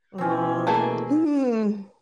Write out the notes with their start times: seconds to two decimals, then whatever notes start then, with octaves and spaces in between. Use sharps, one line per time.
0.18 B2 E3 C4 C#4
0.67 A3 A#3 G#4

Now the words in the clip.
Äh, hm.